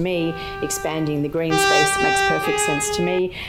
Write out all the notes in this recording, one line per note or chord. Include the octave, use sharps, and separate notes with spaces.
G4
G4
G4
G#4
G#4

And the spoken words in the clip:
me. Expanding the green space makes perfect sense to me.